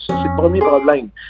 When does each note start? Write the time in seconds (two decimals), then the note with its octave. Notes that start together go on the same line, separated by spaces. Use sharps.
0.09 F2 C#4
0.61 G#4 C6 D6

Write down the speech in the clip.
Ça, c'est le premier problème.